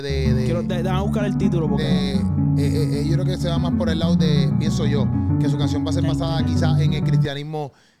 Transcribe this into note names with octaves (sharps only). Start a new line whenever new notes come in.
D2
B2 A3
C#2
C#2
C#3
D2
D2
D2 B3
D2
G#3
C#3
C#2 F#3
C#3
F#3
C#2
F#2 G#3
D3
C#4
F#2
D2
C#3
D2
C#3
D2
D2
F2 B3
F2 A3
F2 F#3
F2 F3
D3 F3
F2 F#3
B2 G#3
C#2 F#3
B2 G#3
F#2 G#3
F#2 C#4
D3 D4
C#3 C#4
D4
F#2 C#4
F#2
C#3
C#2
C#3
F#2 B3
D3
F#2
C#2 F#3
D3